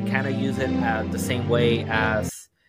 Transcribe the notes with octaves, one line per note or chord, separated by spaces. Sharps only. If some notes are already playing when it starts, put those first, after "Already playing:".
Already playing: A2 G3
E4 E5
F2 E3 G3 C4 C5
G2 D3 G3 A#3 A#4
A3 A4
F2 C3 F3 A#3 A#4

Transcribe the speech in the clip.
kind of use it uh, the same way as